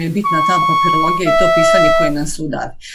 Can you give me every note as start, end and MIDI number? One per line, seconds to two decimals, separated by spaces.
0.25 1.17 85
1.27 2.08 76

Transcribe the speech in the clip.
je bitna ta papirologija i to pisanje koje nas udari.